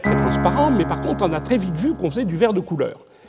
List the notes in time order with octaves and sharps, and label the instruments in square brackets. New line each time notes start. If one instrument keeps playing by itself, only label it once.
[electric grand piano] C#2 G#3 B6